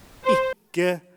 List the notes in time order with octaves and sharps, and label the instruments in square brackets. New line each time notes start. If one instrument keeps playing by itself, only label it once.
[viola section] C5